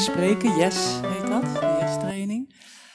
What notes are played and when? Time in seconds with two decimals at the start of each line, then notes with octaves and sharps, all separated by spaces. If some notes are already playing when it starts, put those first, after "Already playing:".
Already playing: A4
0.08 C#4
0.27 F#3
0.47 F#3 A4
0.66 F#3
0.76 F#4
0.85 B2
1.04 G3 D5
1.24 B3
1.42 D3
1.56 D5
1.62 D3 E5
1.81 D3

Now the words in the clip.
spreken, Yes heet dat, de Yes-training.